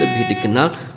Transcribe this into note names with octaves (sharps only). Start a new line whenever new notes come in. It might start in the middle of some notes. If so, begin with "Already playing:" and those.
Already playing: F#4